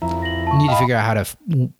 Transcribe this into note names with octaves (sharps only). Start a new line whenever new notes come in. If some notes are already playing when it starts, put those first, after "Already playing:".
F2 E4 A#5
A#6 F#7
A5 C#6
D#5 F5 G5 B5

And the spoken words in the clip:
need to figure out how to f-